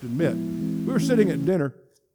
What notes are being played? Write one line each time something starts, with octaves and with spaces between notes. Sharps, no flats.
A2 F3 G#3 B3 E4
E3 G#3 C4
E3 A3 C#4